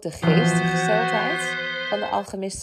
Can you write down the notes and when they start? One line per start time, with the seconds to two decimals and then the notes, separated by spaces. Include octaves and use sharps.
0.23 E3 F3 B3 F#4 C5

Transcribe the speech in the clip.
de geestgesteldheid van de alchemist